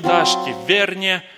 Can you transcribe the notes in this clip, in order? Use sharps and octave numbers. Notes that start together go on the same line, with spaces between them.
F#3 C4 F4